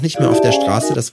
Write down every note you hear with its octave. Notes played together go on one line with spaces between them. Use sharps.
D#4 E4 F#4 G#4 D5 F5
G4 D5 E5 A5
C#4 G#4 C5 D5 F5 G#5
D#5 E5
D#4 F#4 A#4 G#5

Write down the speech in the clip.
nicht mehr auf der Straße, das